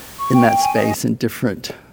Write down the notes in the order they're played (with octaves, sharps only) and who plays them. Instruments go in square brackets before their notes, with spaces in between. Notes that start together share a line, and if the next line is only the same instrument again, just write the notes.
[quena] C#6
G5
G#5
D#5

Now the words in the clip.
in that space in different